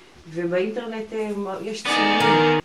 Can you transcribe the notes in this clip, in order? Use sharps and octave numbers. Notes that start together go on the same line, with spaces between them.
B3 D#4 G#4 D5
D#3 A#4